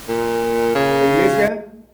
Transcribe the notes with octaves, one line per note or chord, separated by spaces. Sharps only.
A#2
C#3